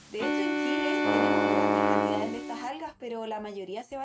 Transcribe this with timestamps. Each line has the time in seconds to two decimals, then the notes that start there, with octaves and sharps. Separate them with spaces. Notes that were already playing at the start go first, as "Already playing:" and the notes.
0.19 D4 F#4
1.05 G#2